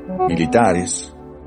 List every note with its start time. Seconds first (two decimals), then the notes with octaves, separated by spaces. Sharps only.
0.08 F#3
0.19 F#4
0.29 E3
0.40 B3